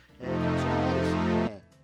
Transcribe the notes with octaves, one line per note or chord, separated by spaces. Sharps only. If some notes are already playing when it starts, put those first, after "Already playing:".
F2 C3 F3 A3 D#4